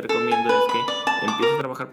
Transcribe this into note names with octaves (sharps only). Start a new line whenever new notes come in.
A4
G#5
B4
B5
D5
A5
D6
A#4